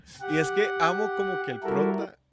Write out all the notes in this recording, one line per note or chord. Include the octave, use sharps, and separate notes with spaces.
G4 F#5
G3 E4 F#4 A4 A#4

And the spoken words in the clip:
Y es que amo como que el prota.